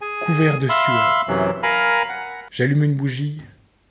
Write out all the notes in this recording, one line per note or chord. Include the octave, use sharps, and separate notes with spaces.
G#4 G#5
E5 F5 B5 C6 E6
F#2 C3 E3 F#3
A#4 F5 G#5 A#5 B5
F#5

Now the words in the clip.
couvert de sueur. J'allume une bougie,